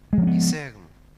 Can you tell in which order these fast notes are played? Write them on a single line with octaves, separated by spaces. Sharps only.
G#3 F3 C#4 B3